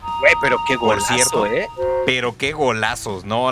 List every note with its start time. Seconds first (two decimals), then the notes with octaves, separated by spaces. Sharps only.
0.01 A#5 D#6
1.76 F#4 C5 A#5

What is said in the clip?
Güey, pero qué golazo, cierto, ¿eh? Pero qué golazos, ¿no?